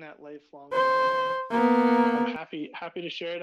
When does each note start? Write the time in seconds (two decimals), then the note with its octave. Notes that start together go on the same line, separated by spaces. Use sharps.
0.73 C5
1.51 A#3 B3